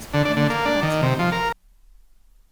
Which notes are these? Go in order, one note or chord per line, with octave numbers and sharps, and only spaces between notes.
D3
D4
D3
A#3
D4
D#3
C3
F3
A#4